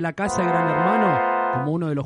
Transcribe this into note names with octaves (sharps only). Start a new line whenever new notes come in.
A3 B3 F4 C5 F#5 A#5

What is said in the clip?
la casa de Gran Hermano, como uno de los